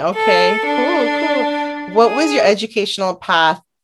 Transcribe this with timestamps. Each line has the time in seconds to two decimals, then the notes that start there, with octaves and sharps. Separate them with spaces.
0.13 A4
0.64 D4
2.04 G#4